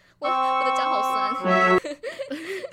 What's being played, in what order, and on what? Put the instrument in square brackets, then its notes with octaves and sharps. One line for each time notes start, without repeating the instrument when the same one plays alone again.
[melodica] C4 C#6 E6
[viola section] F#3 E5 [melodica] A4